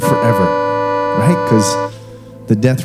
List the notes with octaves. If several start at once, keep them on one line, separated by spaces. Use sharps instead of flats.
D4 B4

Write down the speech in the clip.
forever? Right? Because the death